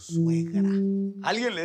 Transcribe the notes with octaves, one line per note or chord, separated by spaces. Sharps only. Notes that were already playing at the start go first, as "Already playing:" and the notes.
E3
G3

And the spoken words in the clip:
suegra. Alguien le